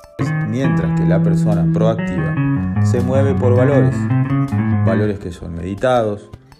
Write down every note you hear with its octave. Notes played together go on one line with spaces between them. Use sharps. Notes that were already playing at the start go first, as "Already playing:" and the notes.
C#3
D#3
E3
E3
F#3
D#3
C#3
F#2
G#2
F#2
G#2
F#2
G#2
C3
C3
A2
C3
C3
C#3
G#2
A2
G#2
A2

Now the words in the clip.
Mientras que la persona proactiva se mueve por valores, valores que son meditados,